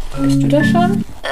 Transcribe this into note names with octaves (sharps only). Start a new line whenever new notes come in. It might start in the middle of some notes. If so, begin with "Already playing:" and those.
C#3 C#4
A2 F#3 A3 A6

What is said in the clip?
Bist du da schon?